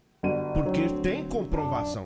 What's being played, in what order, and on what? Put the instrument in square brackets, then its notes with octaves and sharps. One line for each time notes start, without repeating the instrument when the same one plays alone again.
[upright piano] G1 F#4 D#7
[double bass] D2 C4 [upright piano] D3 F#3
[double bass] F#2 D4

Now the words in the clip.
porque tem comprovação.